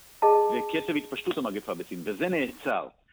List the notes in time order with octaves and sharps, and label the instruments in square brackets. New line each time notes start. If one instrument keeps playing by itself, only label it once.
[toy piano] G#4 D#5 A5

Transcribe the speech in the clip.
וקצב התפשטות המגפה בסין, וזה נעצר.